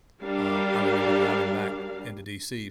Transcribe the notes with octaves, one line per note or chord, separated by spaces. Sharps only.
G3 D4 A#4 F5